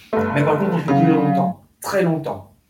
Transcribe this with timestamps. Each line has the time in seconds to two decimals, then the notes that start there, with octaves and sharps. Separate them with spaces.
0.13 G1 A3
0.88 C#3 F#3 F5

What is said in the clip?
mais par contre on peut courir longtemps, très longtemps.